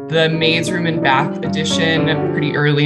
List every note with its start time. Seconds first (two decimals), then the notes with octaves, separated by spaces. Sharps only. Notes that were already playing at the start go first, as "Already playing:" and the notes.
Already playing: C#3
0.16 G#3
0.33 D#4
0.42 A#2 D4
0.67 A#2 D#4
0.85 E4
0.93 F3 D4
1.02 D#4
1.19 G3
1.45 G2
1.70 G2 C#4
1.97 D3 D4
2.16 F#4
2.22 F3 G4